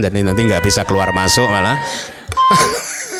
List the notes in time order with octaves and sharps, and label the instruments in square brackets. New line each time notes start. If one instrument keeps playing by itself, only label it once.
[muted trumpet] B4
A#5
[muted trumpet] C5 [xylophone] C6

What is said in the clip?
Jadi nanti nggak bisa keluar masuk malah.